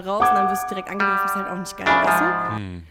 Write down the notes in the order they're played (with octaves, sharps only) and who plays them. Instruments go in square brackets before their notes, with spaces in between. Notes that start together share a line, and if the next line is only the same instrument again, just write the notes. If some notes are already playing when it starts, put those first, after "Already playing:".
[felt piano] F#5 D6 G#6
[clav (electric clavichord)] G3
[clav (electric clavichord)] C#3 D4 [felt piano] E5 G#5 B5
[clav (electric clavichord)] G#2 F3